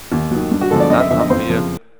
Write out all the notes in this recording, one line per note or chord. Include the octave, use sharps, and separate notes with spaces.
D#2
D#3 F#3
G2
F#4
D3 F3 G#3 A4
D5
F#2 D#5
E5
D3 F3 E5
D#5
F2 C5
C#3 F3